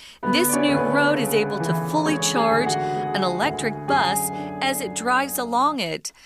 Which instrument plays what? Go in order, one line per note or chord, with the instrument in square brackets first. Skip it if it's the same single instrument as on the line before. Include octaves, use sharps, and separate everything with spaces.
[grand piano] D2 [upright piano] B3 B4
[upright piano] D5
C#4 C#5
[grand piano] D2 [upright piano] B4
[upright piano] A3 A4
[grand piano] C#3
E3
[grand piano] G#3 [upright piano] C#4 C#5
[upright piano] G#4 G#5
[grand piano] D2
[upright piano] F#4 F#5
[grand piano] G#3
D2
[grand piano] F#2 [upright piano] G#4 G#5
[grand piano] D4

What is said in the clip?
this new road is able to fully charge an electric bus as it drives along it.